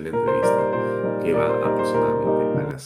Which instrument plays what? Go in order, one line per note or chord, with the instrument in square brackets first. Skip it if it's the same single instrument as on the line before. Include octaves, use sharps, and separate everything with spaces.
[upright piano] A#2 [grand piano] A#4
[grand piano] C5
[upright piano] G3 A#3 D#4 G4 [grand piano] A#4 D5
[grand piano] C5
[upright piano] A#2 [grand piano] C5
[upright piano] G3 A#3 D#4 G4
[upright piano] A#2 [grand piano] A#4 D5
[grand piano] C5
[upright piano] G3 A#3 D#4 G4 [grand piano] A#4
[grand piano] C5
[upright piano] A#2 [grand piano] A#4
[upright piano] G3 A#3 D#4 G4
D3